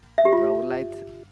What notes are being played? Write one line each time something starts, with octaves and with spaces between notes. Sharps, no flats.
E5
G4
F4